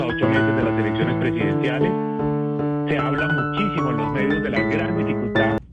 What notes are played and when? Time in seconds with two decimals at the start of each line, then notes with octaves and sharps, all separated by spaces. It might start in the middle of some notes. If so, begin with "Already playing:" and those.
Already playing: E3
0.10 G#6
0.23 A2
0.36 F#6
0.62 A2
1.01 E3
1.40 D3
1.81 A3
2.19 D3
2.59 D3
2.99 D3 E6
3.18 F#6
3.30 F#6
3.38 D3 E6
3.57 E6
3.77 D3 C#6
3.98 A5
4.03 B5
4.17 G#3
4.30 A6
4.56 A2 B6
4.95 G#3
5.35 A2 A6